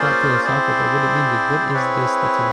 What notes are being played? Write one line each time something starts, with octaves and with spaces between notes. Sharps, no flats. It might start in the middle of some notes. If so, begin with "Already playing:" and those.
Already playing: A#3 C#4 F4 G#4 C5 D5
C4 E4 G#4 C5 D5
C5
C4 E4 G#4 B4 C#5